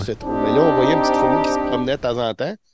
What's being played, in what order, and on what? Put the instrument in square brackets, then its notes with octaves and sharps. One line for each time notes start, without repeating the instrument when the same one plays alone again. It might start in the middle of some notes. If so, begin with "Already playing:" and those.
[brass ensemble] C4 D4 D#4 G4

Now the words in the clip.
c'est trop. Mais là, on voyait une petite fourmi qui se promenait de temps en temps,